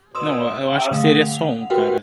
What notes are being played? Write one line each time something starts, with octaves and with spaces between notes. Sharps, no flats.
C6 D#6 E6 E7
D3 A3 F5 D#6
F#5
F#5 F7
F#4 G4 A#4 B4 F#5 G5